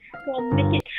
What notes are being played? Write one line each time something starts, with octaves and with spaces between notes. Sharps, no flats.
F5
A#4
G1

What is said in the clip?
กลมนี่